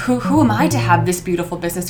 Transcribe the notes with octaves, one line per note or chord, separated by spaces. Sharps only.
F#3
A2
A2
F3
A#2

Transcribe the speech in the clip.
Who who am i to have this beautiful business?